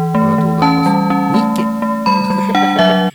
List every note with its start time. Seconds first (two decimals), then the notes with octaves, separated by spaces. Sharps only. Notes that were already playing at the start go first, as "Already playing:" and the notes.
Already playing: E3
0.15 A3
0.38 E3
0.62 C#4 A5
0.86 G3
1.10 C#4
1.34 A3
1.58 A3
1.82 A3
2.06 G3 B5
2.30 G3
2.55 D4 F#5
2.79 F#3 E5